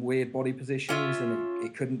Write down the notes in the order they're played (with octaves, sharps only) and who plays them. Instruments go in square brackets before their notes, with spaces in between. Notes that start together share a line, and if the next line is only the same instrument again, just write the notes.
[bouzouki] C#4 F4 E5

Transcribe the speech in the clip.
weird body positions, and it, it couldn't